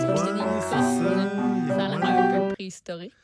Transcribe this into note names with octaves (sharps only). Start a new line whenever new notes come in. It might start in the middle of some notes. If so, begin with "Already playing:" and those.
Already playing: E4
G3
F#2
B2 G4
G3
B2
G3
B2 G4
F#4
G4
G3